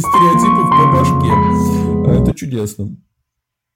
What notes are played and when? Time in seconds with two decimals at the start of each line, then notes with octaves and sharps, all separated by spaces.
0.04 C#6
0.14 F3 C6
0.33 A#3
0.43 C#6
0.52 A#3
0.71 C#3 C6
0.91 F2
1.10 F2
1.30 G#3 B5
1.48 B3
1.68 B3
1.87 G#3
2.07 B1